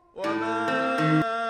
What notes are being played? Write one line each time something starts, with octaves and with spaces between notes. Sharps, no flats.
A2
C4
D#3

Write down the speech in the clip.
وما